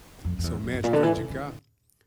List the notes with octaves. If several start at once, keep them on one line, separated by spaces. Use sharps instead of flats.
F2
F2
E2
F2
G2
A#2
D3
E3
C3
D3